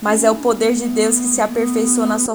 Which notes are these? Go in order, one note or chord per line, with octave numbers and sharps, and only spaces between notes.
C#4
C#4
D#4
C#4
B3
G#3
A3
B3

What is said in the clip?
mas é o poder de Deus que se aperfeiçoa na sua